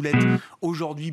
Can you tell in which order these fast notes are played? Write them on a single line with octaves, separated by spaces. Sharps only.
B2 G#3 F#3